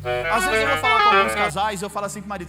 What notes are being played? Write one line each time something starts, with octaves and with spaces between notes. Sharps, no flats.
B2
E3
F#4
A3
D#3
A4
G#4
G3
A2
G#3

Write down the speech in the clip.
Às vezes eu vou falar com alguns casais e eu falo assim para o marido: